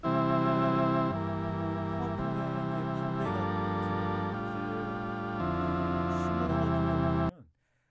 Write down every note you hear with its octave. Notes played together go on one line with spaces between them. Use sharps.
C3 E3 G3 C4 E4
G2 E3 A#3
C3 E3 G3
G2 F3 A#3 D4 A4
A2 G3 D4 F4
F2 D3 F3 C4 E4
E2 C3 E3 G3